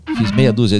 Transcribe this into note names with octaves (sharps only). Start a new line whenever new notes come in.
D#4
A#3
G3
G#3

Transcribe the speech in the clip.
fiz meia dúzia